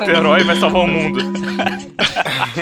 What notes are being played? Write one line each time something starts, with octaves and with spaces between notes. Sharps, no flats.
G3 C#4 F4 B5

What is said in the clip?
Niterói e vai salvar o mundo.